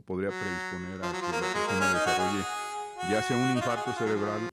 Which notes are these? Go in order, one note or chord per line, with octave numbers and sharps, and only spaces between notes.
F#3
F3
F#3
F3
A#3
F#3
G#3
A#3
C#4
D#4
F#4
G#4
F#4
D#4
F4
F#4
G#4
F#4
F4
F#3
F3